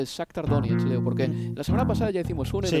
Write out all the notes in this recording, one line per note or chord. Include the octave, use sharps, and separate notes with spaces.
A#1 G#2 B2
A#2 F3
B1 E2 G#2 B3
D#1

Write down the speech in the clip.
el Shakhtar Donetsk, Leo, porque mm. la semana pasada ya hicimos uno y me